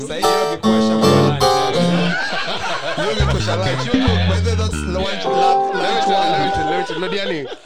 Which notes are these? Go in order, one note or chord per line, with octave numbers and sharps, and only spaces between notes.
A4 D5 E5 F#5 G5 A#5
A2 A3
C#2 G2 A3 F4 D5 A5
C4 G4 G#4 F#5 B5 C6
F3
C2
G#2
C3
C4
F2
D2
A3 C4 G4